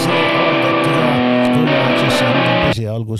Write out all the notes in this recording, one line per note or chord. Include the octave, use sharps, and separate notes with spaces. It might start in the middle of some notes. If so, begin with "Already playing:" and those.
Already playing: C3 E3
D4 E4
C3 E3
B2
B2 C#4 D#4
D4 E4
C#4
C4 D4
A#2 F3 C#4 D#4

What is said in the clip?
see avaldati ka tolleaegses, tähendab esialgu